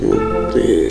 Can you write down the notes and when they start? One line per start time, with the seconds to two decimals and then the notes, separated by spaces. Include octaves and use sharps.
0.12 A2 A4
0.30 F3
0.48 A2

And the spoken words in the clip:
¿no?